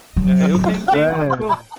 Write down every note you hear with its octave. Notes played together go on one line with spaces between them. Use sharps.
F#3